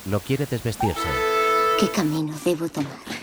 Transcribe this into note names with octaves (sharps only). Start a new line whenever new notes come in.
B3 E4 A4